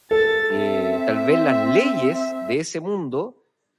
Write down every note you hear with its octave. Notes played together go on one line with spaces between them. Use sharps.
A4 A6
C4 E5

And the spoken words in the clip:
eh, tal vez las leyes de ese mundo